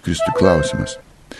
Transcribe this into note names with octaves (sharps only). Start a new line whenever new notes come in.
E5
A5
B4
C5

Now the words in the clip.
Kristui klausimas.